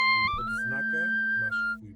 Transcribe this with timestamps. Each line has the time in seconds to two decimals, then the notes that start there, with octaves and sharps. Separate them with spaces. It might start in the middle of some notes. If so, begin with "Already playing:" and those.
Already playing: C6
0.28 D6
0.38 E6
0.48 F6
0.58 G6
1.51 F6